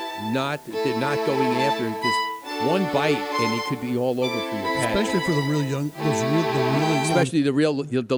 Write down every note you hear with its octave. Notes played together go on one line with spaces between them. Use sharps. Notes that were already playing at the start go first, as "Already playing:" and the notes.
Already playing: B3 E4 G4 A5
A3 E4 A4
A5
B5
D4 F#4 A4 A5
C6
C4 E4 A4 D6
B5
B5
A3 E4 G4
G5